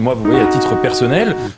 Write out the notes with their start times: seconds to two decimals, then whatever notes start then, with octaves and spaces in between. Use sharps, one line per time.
0.25 D#4
0.34 F#4
0.42 D#4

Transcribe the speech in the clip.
Moi, vous voyez, à titre personnel,